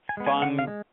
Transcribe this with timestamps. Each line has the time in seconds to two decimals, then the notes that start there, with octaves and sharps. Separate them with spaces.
0.09 G#5
0.17 G#3 B3
0.26 G#5
0.42 D3 F#5
0.59 F5
0.67 G#3